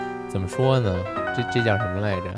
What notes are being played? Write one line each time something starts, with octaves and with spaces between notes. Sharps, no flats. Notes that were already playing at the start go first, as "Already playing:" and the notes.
Already playing: B2 F#3 G4 G5
C5
B4
B4
B4
C5
E4 E5
F#2 F#3 D#5 D#6
F#5 F#6
F#5 F#6
F#5 F#6
F#5 F#6
F#5 F#6
D#5 D#6
C5 C6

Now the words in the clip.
怎么说呢？这这叫什么来着？